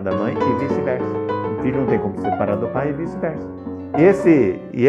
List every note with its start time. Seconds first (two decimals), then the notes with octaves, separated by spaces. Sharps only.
0.11 G#2 C#5
0.36 A4
0.40 F#2 B4
0.70 F#3 A4
0.99 G#2 A4
1.14 A4
1.29 G#2 B4
1.44 A4
1.58 D2 A4
1.74 A4
1.87 F#3 G#4
2.17 F#2
2.24 F#5
2.32 F5
2.39 D5
2.47 F3 C#5
2.65 D5
2.76 C#2 C#5
3.06 F#3
3.35 F#2
3.65 F#2
3.94 C#2 F5
4.03 D5
4.11 C#5
4.19 F#3 D5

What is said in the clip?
da mãe e vice-versa. Filho não tem como separar do pai e vice-versa. Esse e